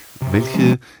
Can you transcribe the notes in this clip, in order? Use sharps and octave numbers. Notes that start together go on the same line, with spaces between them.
C3
F3 G#3 C#4